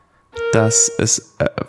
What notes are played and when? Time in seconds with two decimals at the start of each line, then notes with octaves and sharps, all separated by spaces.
0.33 A#4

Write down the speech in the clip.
dass es äh,